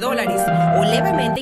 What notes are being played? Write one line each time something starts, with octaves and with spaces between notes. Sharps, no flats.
A#3 D5
G3 F5
G5
E3 F5
F5
F2 E5
A#3 G5
A5
G3 G5